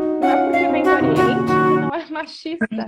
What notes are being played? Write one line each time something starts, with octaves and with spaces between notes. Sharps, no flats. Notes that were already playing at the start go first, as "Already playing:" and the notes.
Already playing: D#4 F#4
C#4 F4 F#5
C#4 F4 F5
C4 D#4
F#4
C3 D#3
A#2 C#3 F#4
D#3 F#3 F#4